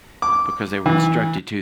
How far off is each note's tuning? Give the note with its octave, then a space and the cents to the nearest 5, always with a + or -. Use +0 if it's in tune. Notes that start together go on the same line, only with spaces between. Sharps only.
D6 -10
E3 -20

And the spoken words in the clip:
because they were instructed to.